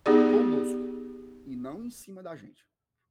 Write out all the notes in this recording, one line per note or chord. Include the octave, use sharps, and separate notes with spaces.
B3 D#4 G4 G#4 D5